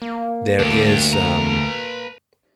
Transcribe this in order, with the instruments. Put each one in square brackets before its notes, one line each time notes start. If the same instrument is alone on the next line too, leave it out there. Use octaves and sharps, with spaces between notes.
[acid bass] A#3
[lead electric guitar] D2 [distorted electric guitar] D4 G4
[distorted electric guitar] B4 A#5